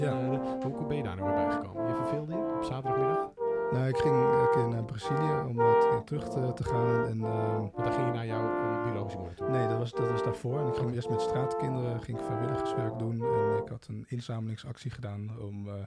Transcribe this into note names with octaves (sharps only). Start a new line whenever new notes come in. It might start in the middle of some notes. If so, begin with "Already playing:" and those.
Already playing: C4
C2 A#2 G3
C2 A#2 G3 A#3
C2 A#2 A3 A#3 D4
E2 D3 A3 C4 E4
F2 D3 A3 C4 E4
D2 D3 G3 E4 G4
G2 F3 A3 G4 A#4
E2 D3 A3 G4 A#4
C2 A#2 F3
G2 E3 A#3 G4 A#4
F2 D3 A3 G4 A#4
A2 F3 A#3
A1 G2 F3 A3 G4 A#4
F2 C3 E3 G3 A#3 F4 A4
A1 A2 E3 A3 D4 F4
C2 A#2 F3 A3 D4 F4
F2 E3 A#3
G2 E3 A3 E4 G4
A#1 A#2 A3 G4 A#4
A1 A2 G3 A#3 F4 A4
G2 F3 A#3 F4 A4
A1 G2 E3 A3
D2 C3 G3 A#3 E4 G4
A1 A2 F3 A3
D2 C3 F3 A3 G4 A#4